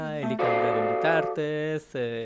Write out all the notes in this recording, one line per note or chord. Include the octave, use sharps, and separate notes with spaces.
A3
F#4 G4 A4 C5 D5 F5